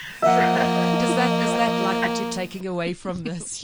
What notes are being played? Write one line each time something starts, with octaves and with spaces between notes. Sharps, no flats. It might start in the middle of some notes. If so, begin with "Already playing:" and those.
F3 A#3 D#5 E5 F#5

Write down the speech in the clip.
So, Does that is that like what you're taking away from this?